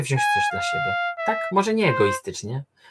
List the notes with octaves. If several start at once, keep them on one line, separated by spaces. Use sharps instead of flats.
G#5
F5
E5
C5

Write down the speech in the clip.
wziąć coś dla siebie. Tak, może nie egoistycznie,